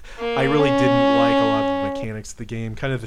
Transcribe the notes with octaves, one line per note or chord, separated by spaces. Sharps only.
A#3
C#4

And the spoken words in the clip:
I really didn't like a lot of the mechanics of the game, kind of the